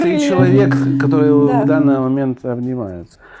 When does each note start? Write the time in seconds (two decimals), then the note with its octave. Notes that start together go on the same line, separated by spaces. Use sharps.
0.38 C3 C#4